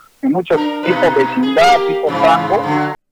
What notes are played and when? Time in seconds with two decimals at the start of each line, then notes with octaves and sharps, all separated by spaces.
0.53 D4 A#4
0.83 B2 D#4 B4
1.43 G#4
1.64 A#3 G4 A#4
2.07 G#2 C#3 F3
2.63 D3 F#3